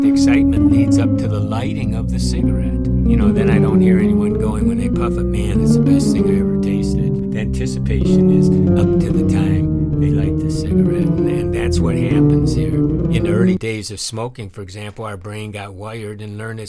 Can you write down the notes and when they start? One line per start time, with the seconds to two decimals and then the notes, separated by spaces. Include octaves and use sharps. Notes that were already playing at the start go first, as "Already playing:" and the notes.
Already playing: C#4
0.14 E1
0.35 E1
0.56 G#2 D4
0.71 G#2 C#4
0.87 C#4
0.97 G#2
1.03 C4
1.18 A1
1.39 G#2
1.60 G#2
1.81 B1
2.02 B1
2.22 B2
2.39 B3
2.43 B1 C4
2.64 B2
2.84 B1
3.05 D2 A#3
3.22 D2 G#3
3.36 G3
3.47 D3 G3
3.67 D2 F#3
3.88 D2
4.00 G#3
4.10 D2
4.30 B1 A3
4.52 B1
4.61 A#3
4.72 B1
4.78 B3
4.93 B1 F3
5.14 B1
5.34 A2
5.55 D3 A3
5.70 A#3
5.76 D2
5.86 C#4
5.96 D2
6.02 G#3
6.18 D2 G3
6.39 D2
6.60 D3
6.81 C2
7.01 C3
7.22 C3
7.43 C2
7.64 C3
7.84 C2
8.01 F3
8.05 D3 F#3
8.26 D3
8.46 F#2
8.67 G#1 F3
8.83 F3
8.88 G#1
8.99 E3
9.10 F#2 E3
9.14 D#3
9.29 D2
9.51 E1
9.72 D2
9.92 E1 D3
10.13 D2
10.24 D#3
10.35 E1
10.55 E1 D#3
10.71 F#3
10.76 D3
10.85 F3
10.97 D3
11.02 E3
11.17 D3 F3
11.39 E1
11.59 E1
11.80 B2 E3
12.00 B2
12.11 D3
12.21 B1
12.42 B2 D#3
12.57 D#3
12.64 B2
12.73 D3
12.84 B1
12.89 D#3
12.99 F3
13.04 A1 E3
13.20 F3
13.26 A2
13.35 F#3